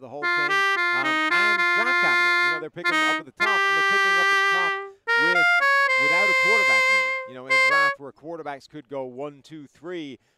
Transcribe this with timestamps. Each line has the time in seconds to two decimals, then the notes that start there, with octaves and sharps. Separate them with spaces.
0.22 F4
0.49 G4
0.76 F4
1.04 D#4
1.30 F4
1.58 F4
1.85 F4
2.85 F4
2.92 D#4
3.40 F4
3.46 G4
5.08 A#4
5.35 F5
5.61 C#5
5.88 C5
7.50 C5
7.71 C#5